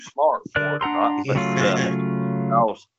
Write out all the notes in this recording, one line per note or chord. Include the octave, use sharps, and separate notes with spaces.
D3 A#4 D5 F#6
D4 F#5 A#5 C6
C#3 F#3 A3 F4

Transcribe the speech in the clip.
smart for it or not, but uh, 'cause